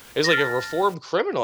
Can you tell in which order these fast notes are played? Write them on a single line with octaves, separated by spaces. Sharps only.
A#6 A6 F6 A5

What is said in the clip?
is like a reformed criminal.